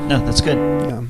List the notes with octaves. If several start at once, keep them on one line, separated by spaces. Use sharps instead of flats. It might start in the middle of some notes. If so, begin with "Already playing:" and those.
Already playing: E2 D3 B3 D4
E2 D3 B3 D4